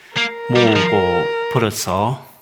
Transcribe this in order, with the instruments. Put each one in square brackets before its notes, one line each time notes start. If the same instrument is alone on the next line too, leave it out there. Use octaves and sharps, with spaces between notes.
[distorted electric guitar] A#3 [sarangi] A#4
[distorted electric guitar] G3
F3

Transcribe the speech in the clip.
모으고 벌어서